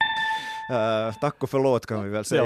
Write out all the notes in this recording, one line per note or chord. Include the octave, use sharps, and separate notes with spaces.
A5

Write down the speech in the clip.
eh, tack och förlåt kan vi väl säga.